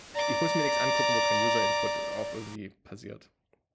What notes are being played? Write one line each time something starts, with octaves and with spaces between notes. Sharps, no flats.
D5 A#5 D6